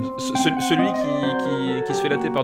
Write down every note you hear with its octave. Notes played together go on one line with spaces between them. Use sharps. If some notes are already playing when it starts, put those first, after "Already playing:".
Already playing: C4
C4 G5
F#5
C4 D#5
D#5
D5
F#3 C5
A#4
F#3 A4
G4
A#3 F#4